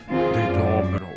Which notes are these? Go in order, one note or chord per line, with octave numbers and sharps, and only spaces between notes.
D#3 C4 F4 G#4
F#2 D5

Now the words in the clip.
da je dobro?